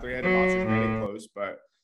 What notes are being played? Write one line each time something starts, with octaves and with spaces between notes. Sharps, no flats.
F#3
A2